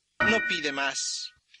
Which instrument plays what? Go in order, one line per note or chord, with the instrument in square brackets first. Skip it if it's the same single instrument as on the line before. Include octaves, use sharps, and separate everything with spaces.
[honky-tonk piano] F#6 A#6 D7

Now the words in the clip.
No pide más,